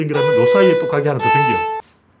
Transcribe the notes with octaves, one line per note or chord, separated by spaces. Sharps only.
B4
A4